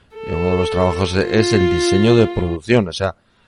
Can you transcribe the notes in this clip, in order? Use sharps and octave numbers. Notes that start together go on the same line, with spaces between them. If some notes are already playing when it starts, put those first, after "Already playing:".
A4
F4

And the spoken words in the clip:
uno de los trabajos es el diseño de producción, o sea,